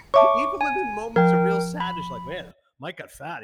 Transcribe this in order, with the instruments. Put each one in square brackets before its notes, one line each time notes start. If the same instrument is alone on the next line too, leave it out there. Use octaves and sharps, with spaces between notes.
[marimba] C#5 E5 A5 [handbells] C#6 D6
[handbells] G#5
[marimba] F3 [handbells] A#4 G5
[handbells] B5